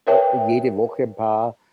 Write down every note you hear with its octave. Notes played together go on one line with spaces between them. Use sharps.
A#4 B4 C#5 E5 G5 A5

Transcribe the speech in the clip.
jede Woche ein paar